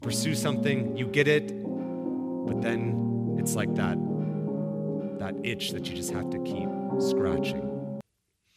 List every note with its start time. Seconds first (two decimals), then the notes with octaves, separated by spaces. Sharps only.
0.02 A#2 G#3 C#4
0.43 A#2 G#3 C#4
0.83 G#3 C#4 G4
1.23 G#3 C#4 G4
1.63 F3 C4 D#4
2.04 F3 C4 D#4
2.45 A#2 G3 A#3 F4
2.85 A#2 G3 A#3 F4
3.26 D#3 G3 A#3 F4
3.66 D#3 G3 A#3 F4
4.06 D#3 G#3 C#4 G#4
4.47 D#3 G#3 C#4 G#4
4.88 G3 C#4 G#4
5.28 G3 C#4 G#4
5.68 C#3 F3 C4 F4
6.08 C#3 F3 C4 F4
6.49 C3 G3 C#4 G4
6.89 C3 G3 C#4 G4
7.30 C#3 G#3 C#4
7.70 C#3 G#3 C#4